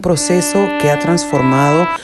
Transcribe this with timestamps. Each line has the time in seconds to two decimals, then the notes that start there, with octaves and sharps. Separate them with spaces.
0.16 D4
1.32 E4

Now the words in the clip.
proceso que ha transformado